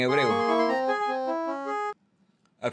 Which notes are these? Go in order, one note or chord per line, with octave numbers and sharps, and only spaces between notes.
G#4 C6
C6
A#3 C#6
C6
E4 C#6
C6
C4 A#5
G#4 G#5
G#5
C4
E4
C#4
G#4